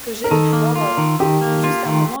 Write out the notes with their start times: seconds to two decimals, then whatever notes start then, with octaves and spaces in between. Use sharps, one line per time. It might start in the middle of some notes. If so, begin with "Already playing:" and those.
0.24 A#4
0.31 D#3 A4
0.53 A#3
0.76 F4
0.98 D#3
1.19 D#3 G4
1.41 A#3
1.64 F4
1.86 D#3